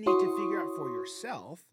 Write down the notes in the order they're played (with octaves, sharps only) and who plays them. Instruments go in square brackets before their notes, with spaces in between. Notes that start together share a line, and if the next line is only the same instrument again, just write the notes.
[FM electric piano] E4 F#4 C#5 C6 C#6 D#6